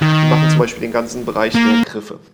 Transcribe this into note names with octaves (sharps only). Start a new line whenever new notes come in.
D#3
A#3